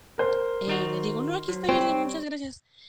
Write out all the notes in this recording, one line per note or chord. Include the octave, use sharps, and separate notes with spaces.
A#4 C5
D#3 D#4 F#4
F#3
G3 C4 C#5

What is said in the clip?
eh, le digo, no, aquí está bien, muchas gracias.